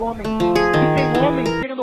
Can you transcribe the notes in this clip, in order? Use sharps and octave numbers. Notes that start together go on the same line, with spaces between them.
A3
F3
G#4
D#3
G#4
E3
A#4